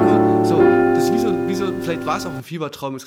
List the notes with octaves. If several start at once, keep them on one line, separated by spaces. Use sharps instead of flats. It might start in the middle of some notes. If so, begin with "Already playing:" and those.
Already playing: A2 F#3 A3 D4 F4
G3 C4 F4